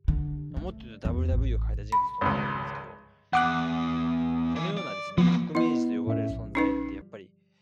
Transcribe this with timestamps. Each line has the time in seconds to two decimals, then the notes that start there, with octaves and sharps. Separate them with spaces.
0.08 D3
0.57 A3
1.05 E2
1.32 A1
1.92 B5
2.21 G#1 C#2
3.33 E2 F#5 D6 F#6
4.56 E3
4.77 D5
5.18 F3 A#3 B3
5.55 B3 E4 D#5
6.07 A2 C#4 E5
6.30 A#1
6.55 C#4 D#4 B4